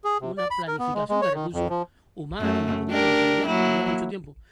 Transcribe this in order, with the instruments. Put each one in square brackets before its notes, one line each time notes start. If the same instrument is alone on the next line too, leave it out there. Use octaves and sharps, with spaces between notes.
[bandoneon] G#4
C3
D5
B5
A#4
B3
G#3
G#3
C#5
D#3
F2
F3
[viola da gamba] F#2 A3
D4 G4 A#4
F#3 A#3 E4